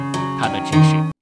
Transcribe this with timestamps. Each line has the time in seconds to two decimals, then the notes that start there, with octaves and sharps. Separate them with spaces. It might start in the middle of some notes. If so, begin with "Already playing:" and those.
Already playing: C#3
0.14 F#3
0.43 D#3 C#4
0.72 D#3